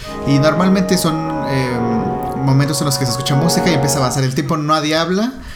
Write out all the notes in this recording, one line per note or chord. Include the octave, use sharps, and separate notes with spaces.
F#2 D#3 G#3 D#5
D#5
D#2 D#3 F#3 C#4
B4
D#2 C#3 F3 B3 A#4
F#4
F4
F#4
G#4
A#4
A#2 F#3 B3 C#5
B4
C#5
D#2 C#3 F#3 A#3 F#5
G#5
F#5
F5
G#5
F#5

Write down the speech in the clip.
Y normalmente son eh, momentos en los que se escucha música y empieza a avanzar el tiempo, nadie habla,